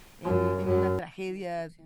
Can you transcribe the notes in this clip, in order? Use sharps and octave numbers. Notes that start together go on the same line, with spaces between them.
F#2
F#2